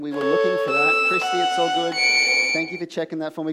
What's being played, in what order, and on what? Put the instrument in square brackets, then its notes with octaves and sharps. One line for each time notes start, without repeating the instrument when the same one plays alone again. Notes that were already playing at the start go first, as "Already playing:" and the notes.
[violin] A4 C#5
E6
F#5
C#7 D7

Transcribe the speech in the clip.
We were looking for that. Christy, it's all good. Thank you for checking that for me.